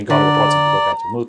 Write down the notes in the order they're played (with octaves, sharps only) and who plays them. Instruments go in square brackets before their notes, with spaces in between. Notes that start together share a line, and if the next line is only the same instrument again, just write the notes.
[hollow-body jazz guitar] D3 [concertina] D5 [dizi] A#5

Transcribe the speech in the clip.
15 procentų tokia atveju, nu,